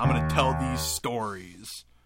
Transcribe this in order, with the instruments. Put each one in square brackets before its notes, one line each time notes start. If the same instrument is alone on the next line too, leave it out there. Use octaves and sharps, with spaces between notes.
[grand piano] D#2